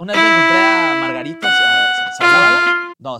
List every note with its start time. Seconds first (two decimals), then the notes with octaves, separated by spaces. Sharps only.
0.14 E4
1.43 F#5
2.20 F4